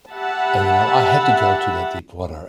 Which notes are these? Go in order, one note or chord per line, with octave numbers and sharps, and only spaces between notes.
G4 E5 F#5 A5 B5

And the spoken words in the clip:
And, you know, I had to go to that deep water.